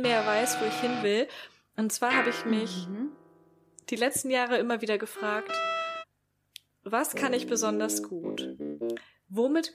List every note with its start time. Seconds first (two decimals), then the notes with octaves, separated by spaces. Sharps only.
0.04 D#3 B3
2.10 E3 D#4 F4 G4 A#4 C5
5.16 G4
5.49 E5
7.13 G1
7.34 B1
7.66 G#2
8.23 G#1
8.37 C2
8.59 D2
8.81 A#2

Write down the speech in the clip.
mehr weiß, wo ich hin will. Und zwar habe ich mich mhm. die letzten Jahre immer wieder gefragt, was kann ich besonders gut? Womit